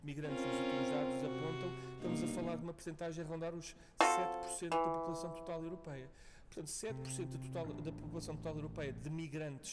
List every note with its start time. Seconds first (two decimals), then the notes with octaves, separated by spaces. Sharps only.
0.26 C4 C#4 F4 A#4
1.23 C3 F#4
2.00 G2 B2 A#3 D#4
4.01 C4 F4 F#4 A4
4.72 E3
6.90 C3
7.64 A1 D4